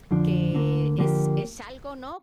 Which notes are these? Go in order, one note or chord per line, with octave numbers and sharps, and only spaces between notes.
F2 D3 F3 D4
D2 D3 A#3
D3 F3 A#3 G4